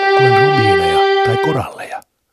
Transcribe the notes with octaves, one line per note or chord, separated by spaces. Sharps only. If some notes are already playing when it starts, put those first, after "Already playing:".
Already playing: G4
G4
G4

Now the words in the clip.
Kuin rubiineja tai koralleja?